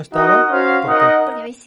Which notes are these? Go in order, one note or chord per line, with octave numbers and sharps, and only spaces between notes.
D#4 F#4 A#4 D#5 F#5
C#4 F#4 C5 F5
D#4 A#4 D#5 F#5